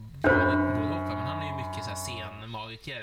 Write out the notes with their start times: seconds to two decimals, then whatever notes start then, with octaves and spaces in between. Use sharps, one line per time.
0.24 F#2 D4 C5 B5